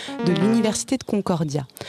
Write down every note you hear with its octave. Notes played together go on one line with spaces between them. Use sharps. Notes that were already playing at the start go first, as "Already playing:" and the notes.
C#4
A#3
G3
C3
A#3